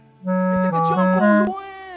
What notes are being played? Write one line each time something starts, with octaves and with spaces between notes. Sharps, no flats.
F#3
E3
F#3
G#3